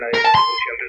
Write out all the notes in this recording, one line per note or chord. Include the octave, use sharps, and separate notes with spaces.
A#4
A5
C6